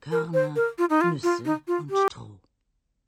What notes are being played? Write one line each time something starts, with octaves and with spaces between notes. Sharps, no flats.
A#4
C5
A#4
F4
D#4
F4
F4
D#4
F4
G4